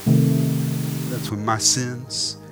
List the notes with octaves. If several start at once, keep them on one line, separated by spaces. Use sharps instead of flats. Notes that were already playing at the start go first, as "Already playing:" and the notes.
C3 D#3 A3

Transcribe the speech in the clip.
And that's when my sins